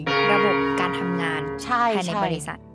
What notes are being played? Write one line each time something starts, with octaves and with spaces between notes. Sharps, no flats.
C#3 A#4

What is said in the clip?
ระบบการทำงานใช่ภายในใช่บริษัท